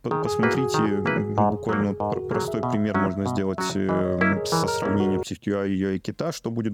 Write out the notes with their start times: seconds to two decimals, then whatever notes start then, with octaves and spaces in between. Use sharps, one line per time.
0.11 D#3 G#4
0.27 G#4
0.43 A#3 E4 F#4 B4
0.58 G#4
0.74 D#3
1.06 A#3 E4 B4
1.38 G#2
1.69 F#3 A#3
2.00 G#2 A#4
2.16 F#4
2.31 F#3 A#3 G#4
2.48 E5
2.63 B2 E5
2.94 F#3 C#4 F#4 E5
3.26 B2
3.58 F#3 C#4 F#4
3.89 E3 D#5
4.05 C#5
4.21 A#3 C#4 E4 A#4
4.37 G#4
4.52 E3 A#4
4.68 A#4
4.83 A#3 C#4 E4
5.00 F#4